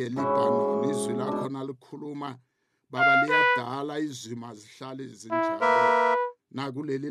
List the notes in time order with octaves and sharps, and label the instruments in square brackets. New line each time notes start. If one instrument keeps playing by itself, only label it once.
[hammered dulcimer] G#2 C#4 E4 F#4
B2 D4
[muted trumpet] F5
B4
[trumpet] E4
[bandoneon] A#3 A#4 E5 [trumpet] B4